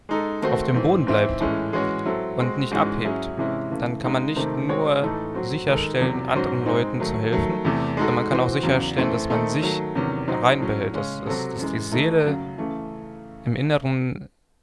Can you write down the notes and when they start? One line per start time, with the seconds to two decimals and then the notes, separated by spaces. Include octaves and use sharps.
0.09 G#3 D#4 A4
0.42 D#3 A3 C4 F#4 C5
0.74 G#2 E3 C4
1.07 G#2 E3 C4 E4 C5
1.40 A2 E3 G#3 C#4 E4
1.73 E3 G#3 C#4 F#4 C#5
2.05 F#3 C4 E4 A4
2.39 G#3 C4 F#4
2.71 G#2 E3 G#3 C#4 F#4
3.04 F#3 C#4 E4 G#4
3.37 C3 E3 G#3 C#4 E4
3.71 C#3 E3 A3
4.04 C#3 G#3 D#4
4.36 C3 D#3 A3 C4 D#4
4.68 G#3 C4 F#4 C#5
5.02 A2 E3 A3 D#4 A4
5.34 F#3 C4 F#4
5.67 D#3 G#3 D#4 A4
6.00 E2 C3 F#3
6.33 G#2 F#3 C#4 F#4 C5
6.66 G#3 C4 D#4
6.99 D#3 F#3 A3
7.31 D#3 F#3 A3
7.65 E2 C3 E3 A3
7.97 G#3 D#4 F#4 A4
8.31 E3 C4 F#4 C5
8.63 E2 C#3 F#3
8.96 F#2 E3 A3 C4
9.30 D#3 A3 C4 D#4 A4
9.61 D#3 F#3 A3
9.95 E2 C3 D#3 F#3 C#4
10.28 F#3 C4 D#4
10.60 A2 F#3 C#4
10.94 C#3 G#3 C#4
11.27 C3 F#3 C4 F#4 A4
11.59 F#2 E3 G#3
11.92 D#3 A3 D#4
12.24 F#2 C#3 F#3
12.58 C#3 E3 A3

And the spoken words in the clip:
auf dem Boden bleibt und nicht abhebt, dann kann man nicht nur sicherstellen, anderen Leuten zu helfen, sondern man kann auch sicherstellen, dass man sich reinbehält, dass, dass, dass die Seele im Inneren